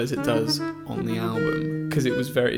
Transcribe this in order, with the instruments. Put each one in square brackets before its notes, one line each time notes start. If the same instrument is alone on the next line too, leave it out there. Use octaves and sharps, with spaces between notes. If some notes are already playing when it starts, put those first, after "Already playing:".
[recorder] C#4
[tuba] D3 [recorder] D4
[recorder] D#4
D#4
E4
[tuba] F3 [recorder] G4
[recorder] E4
F4
[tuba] D#3 [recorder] A#4
[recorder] B4